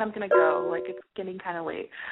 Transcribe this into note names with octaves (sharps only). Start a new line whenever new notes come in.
F#4 B4 D5